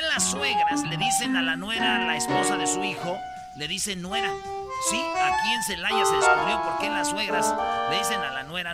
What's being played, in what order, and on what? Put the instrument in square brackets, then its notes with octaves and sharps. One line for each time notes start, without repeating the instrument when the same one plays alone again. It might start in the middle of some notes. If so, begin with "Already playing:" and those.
[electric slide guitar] F#2
G#4
G#5
D4
D#3
G5
C4
[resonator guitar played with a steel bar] A#3 C4 F#4
D3 D4 F#4 A#4 C#5
F5 F#5
[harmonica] G4
G4
C5
E4
F#4
A5
[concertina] G4 A4 C6 D#6 F#6
F#4 A#4 D#5 F5 A5 C#6
E4 F4 G#5 C#6
D4
G#3 A3 D4 A4
A#3 D5 G5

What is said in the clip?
las suegras le dicen a la nuera, la esposa de su hijo, le dicen nuera. Sí, aquí en Celaya se descubrió por qué las suegras le dicen a la nuera